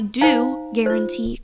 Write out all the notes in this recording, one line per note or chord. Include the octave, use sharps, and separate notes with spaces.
D#4 C5 F5 A#5
F4 C5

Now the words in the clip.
do guarantee